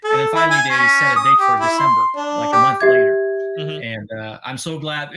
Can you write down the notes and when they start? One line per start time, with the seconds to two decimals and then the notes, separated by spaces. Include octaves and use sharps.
0.04 A4
0.35 E4
0.51 G#5
0.70 C#4
1.16 D#6
1.39 G4
1.60 E4
1.78 C6
2.16 D4
2.52 G4
2.80 G4 E5 G#6